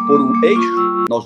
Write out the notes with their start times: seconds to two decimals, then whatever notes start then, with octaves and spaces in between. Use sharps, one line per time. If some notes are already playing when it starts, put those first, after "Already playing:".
Already playing: G3 A#3 D6
0.14 A#3
0.35 A#3
0.56 F4 C#6
0.77 G3 E6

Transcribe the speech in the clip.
por um eixo, nós